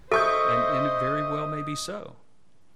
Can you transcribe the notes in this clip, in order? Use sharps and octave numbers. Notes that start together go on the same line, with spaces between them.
A4 C5 D#5 E5 C#6 D#6 G6